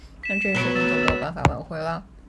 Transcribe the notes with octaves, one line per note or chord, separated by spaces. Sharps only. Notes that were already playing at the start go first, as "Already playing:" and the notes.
B6 E7
F#3 B3
E6 A6 E7
E6